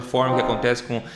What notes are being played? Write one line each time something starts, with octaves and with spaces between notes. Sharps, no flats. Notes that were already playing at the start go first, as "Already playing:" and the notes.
C3 F3 C4 D#4 F4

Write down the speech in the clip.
forma que acontece com